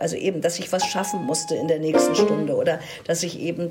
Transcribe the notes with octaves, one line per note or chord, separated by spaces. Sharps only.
G#5
C4 D4 F4 A#4 C5 D5
G#3 A3 G#4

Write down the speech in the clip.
Also eben, dass ich was schaffen musste in der nächsten Stunde oder dass ich eben